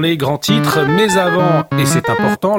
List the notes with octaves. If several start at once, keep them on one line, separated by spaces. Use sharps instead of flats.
D3
G4
A4
A5
G#4
D#3
C#3
E3
A#4
G#3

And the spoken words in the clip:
les grands titres, mais avant, et c'est important,